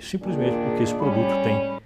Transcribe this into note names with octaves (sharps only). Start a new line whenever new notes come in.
A#2 D#3 D4 G#4
G3 C#4 B5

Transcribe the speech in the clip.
Simplesmente porque esse produto tem